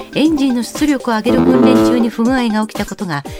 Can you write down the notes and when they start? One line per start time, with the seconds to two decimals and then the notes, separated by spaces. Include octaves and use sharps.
1.29 A2
1.37 E2
1.45 F2
1.54 C3
1.62 A2